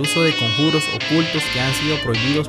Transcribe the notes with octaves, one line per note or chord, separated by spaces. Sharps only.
G#4
F#4
C3 E4
D4 C5
G4 C#5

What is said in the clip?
uso de conjuros ocultos que han sido prohibidos